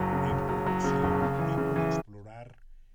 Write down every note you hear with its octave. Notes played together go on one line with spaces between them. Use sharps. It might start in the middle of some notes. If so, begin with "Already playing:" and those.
Already playing: F#1 F#3
C#3
F#1
F#3
F#3
C#3
F#1
C#3
E3
C#3
E3